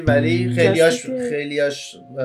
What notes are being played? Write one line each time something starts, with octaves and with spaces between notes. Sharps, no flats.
A#2 B3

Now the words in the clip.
ولی خیلیاش خیلیاش